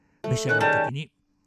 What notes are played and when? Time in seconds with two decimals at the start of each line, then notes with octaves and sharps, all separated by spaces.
0.24 A3
0.49 D#3 C#4 A4 F#6
0.61 G3 G#4 A5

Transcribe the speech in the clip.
召し上がるときに、